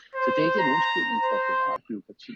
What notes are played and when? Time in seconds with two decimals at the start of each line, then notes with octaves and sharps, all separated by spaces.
0.14 C5
0.59 A#5
1.22 C5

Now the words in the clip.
Så det er ikke en undskyldning for at bevare byråkrati.